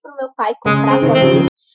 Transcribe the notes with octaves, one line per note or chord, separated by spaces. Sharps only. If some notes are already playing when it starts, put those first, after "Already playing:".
C#3 G#3
C4
C3 D#3
C4
C#3 F3